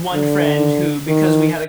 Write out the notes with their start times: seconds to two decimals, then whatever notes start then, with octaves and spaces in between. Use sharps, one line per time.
0.14 D3
1.07 D#3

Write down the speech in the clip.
one friend who, because we had a